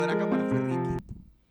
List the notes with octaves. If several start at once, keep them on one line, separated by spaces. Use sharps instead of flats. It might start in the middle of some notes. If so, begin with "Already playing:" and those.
Already playing: F3 A#4
G#3
C4
C3
F3